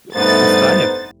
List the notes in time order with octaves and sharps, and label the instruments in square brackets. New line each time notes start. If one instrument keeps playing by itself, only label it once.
[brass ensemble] G2 B2 A3 [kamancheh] B3 D#4 [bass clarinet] C5 [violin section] A6